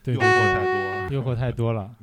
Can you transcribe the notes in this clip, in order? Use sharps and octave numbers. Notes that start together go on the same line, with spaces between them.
F#4
F#4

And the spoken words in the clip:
对对诱惑太对，多。诱惑太多了。